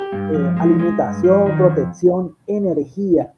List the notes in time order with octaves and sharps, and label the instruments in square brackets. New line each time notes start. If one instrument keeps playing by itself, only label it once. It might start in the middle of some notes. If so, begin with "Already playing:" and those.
Already playing: [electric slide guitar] G4
G2
F3
G#3
G#3
G2
F3
D#3
F2